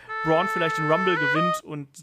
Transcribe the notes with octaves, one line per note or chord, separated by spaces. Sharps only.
A4
B4
D#5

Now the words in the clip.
Braun vielleicht den Rumble gewinnt und